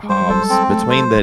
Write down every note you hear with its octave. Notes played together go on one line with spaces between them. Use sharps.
G#3
G3 C5
F#3
G3 A4
G#3
C4
G#3
A3 A4
C5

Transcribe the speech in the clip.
halves between their